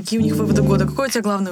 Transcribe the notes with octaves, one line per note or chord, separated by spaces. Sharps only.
G2 D#3 A3 D4
D2 D3 G3 C4